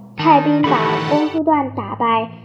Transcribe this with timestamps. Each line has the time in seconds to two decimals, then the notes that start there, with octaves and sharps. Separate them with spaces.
0.19 D#3 A5
0.64 D#3 E3 A3 G4 A4 F#5 B5 C#6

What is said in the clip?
派兵把公叔段打败。